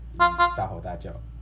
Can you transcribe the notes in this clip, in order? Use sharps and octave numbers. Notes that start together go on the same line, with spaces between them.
F4
F4